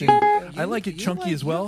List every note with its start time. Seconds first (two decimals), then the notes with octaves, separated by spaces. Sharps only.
0.08 G#4
0.22 G#4